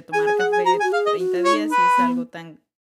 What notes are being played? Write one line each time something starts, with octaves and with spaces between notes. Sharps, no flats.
G#4 G#5
G#5
F#5
G#5
F#4 A#5
G#4
G#5
F#4
G#4 F5
D#5
F#4
F4
C#5
D#4
B4
B3